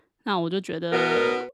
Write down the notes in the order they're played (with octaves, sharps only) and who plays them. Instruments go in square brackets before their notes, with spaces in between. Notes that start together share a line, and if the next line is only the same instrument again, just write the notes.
[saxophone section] B2 B3 A#4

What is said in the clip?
那我就觉得。